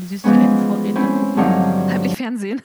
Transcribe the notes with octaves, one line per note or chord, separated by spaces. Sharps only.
E3 F3 G#3 B3 C#4
C4 C#4 E4
G2 D3 F3 F#3 C4 D#4